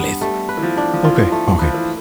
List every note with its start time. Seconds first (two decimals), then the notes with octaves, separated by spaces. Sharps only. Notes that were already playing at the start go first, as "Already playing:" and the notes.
Already playing: G2 B3
0.21 G3 A3
0.49 B4
0.57 E3
0.63 F3
0.77 D4
0.93 F3
1.05 E3 F4
1.32 A3
1.59 F3 B4
1.74 E3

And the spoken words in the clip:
leið. Ok, Ok,